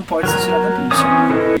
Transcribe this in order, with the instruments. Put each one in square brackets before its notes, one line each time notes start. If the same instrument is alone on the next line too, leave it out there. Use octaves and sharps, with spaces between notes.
[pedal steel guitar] F#3 A#4 A#5
E3 C4 C#4 C#5 D#6
E4 A4 B4 D#5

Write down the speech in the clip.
pode ser tirado da bicha. E